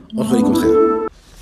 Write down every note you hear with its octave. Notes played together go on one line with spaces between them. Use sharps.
A3
B3
D4
E4
A4